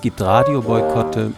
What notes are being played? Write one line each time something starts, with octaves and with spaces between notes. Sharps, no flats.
C#5
D#2